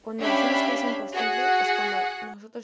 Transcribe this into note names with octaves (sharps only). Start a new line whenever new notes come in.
C#4 D4 G4 E5 F5 B5
F#4 G#4 F#5